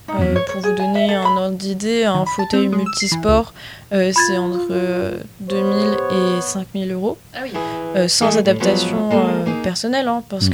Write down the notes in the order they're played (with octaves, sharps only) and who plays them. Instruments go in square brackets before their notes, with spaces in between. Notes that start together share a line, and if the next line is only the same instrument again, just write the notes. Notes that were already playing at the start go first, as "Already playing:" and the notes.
[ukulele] D#4
C#4
C#5
C#5
G#4
G#5
E5
A4
B5
[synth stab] D#3
B5
A5
C4
G#3
E6
C7
E3
C#2
[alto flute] F4 [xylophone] B5 G#6 A6
[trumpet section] B3 C#5 [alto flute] G4 [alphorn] C5
[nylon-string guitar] E3 E4 G#4
E3 G#3 A3 G#4 D#5
A2
F3 F#3 G#3 B3
G#3 A#3 A4 A#4
A#3 D#4 G#4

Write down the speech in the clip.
Euh, Mhm. Pour vous donner un ordre d'idée, un fauteuil multisport, euh, c'est entre euh, 2000 et 5000 euros. Ah oui. Euh, sans adaptation euh, personnelle, hein, parce Mm.